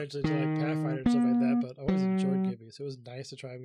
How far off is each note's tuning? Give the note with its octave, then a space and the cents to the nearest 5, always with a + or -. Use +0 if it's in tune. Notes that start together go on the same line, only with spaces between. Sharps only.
D#3 +0
B3 -45
F#3 +40